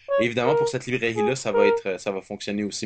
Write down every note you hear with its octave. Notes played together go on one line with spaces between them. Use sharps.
C#5
A#4
G#4
A#4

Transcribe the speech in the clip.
Évidemment, pour cette librairie-là, ça va être ça va fonctionner aussi.